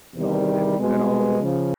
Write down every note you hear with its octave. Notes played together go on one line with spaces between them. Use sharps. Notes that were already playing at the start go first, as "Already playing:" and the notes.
E2 C3 D#3 G3
C2 B2 G#3
C#3 F3